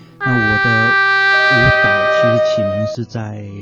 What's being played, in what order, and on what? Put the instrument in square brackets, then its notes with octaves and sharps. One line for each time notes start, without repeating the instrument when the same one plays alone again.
[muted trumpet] G4
[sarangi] D#5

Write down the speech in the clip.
那我的舞蹈其实启蒙是在